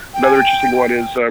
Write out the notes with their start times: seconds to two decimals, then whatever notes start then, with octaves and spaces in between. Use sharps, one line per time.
0.14 G5
0.23 G#5
0.32 G5